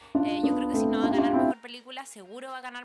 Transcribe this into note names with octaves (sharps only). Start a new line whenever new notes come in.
D4 F4
B3 D4
A3 C4
D4 F4
G4
D4 F4
C4 E4